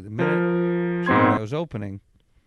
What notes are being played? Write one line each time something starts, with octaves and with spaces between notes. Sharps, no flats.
F3 A#4
G#2 B3 C4 C6 G#6